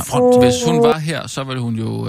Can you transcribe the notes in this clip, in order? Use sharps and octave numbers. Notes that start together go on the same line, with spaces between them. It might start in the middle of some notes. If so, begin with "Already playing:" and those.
B3
A#3